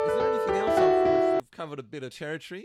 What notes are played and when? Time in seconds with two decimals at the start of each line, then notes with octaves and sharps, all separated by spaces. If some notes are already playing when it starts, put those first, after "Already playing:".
Already playing: A4 D5
0.08 B4
0.20 A4
0.49 G4
0.67 E4
0.77 F#4
1.05 E4